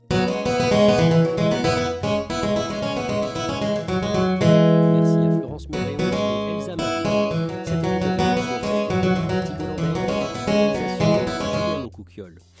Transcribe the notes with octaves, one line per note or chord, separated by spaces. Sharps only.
F#3 B3
G#3 C#4
B3 E4
B3
G#3 C#4
B3
E3 G#3
E3
F#3
E3 G#3
F#3 B3
B3 E4
B3 E4
G#3 C#4
B3 E4
G#3 C#4
B3 E4
G#3 C#4
G#3 C#4
B3 E4
G#3 C#4
B3 E4
B3 E4
G#3 C#4
E3 G#3
E3
F#3
G#3
F#3
E3 G#3
F#3 B3
F#3 B3
G#3 C#4
B3 E4
G#3 C#4
E3
F#3
E3
F#3
F#3
F#3 B3
B3 E4
G#3 C#4
F#3 B3
F#3
E3 G#3
F#3
E3
F#3
E3 G#3
F#3 B3
G#3 C#4
B3 E4
B3 E4
G#3 C#4
F#3 B3
E3 G#3
F#3 B3
B3 E4
G#3 C#4
G#3 C#4